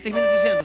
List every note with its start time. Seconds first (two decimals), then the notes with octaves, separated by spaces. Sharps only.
0.13 D5